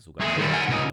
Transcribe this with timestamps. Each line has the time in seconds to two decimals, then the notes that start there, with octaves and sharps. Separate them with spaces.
0.21 A3 G#4
0.37 D#3 G3
0.53 F#5 G#5
0.69 C#2 D#4